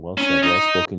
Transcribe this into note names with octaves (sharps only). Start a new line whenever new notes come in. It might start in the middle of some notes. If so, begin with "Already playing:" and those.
C#4
D#4